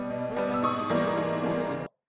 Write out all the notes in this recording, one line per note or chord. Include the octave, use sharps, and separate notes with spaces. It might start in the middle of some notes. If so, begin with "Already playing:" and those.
Already playing: B2 G3 B3
B2
G3 B3
E6
G#2 C#6 D#6
E3 G3 A#3
G#2
E3 G3 A#3
C#3